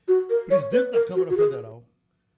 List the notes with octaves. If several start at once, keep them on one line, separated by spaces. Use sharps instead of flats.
F#4
A#4
C#5
B4
A#4
F#4
F#4
G#4